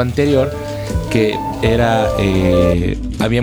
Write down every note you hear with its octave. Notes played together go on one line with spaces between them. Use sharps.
D3
D4
B4
D#4
A5
C3
E5
C3
D5
D#3
F3
D5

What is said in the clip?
anterior que era había